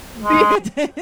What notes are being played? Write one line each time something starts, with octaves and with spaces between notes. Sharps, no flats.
G#3